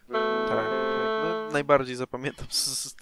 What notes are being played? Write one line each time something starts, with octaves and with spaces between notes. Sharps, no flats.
B2 A3
E2
B2
C3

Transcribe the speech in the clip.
Tak, tak. No najbardziej zapamiętam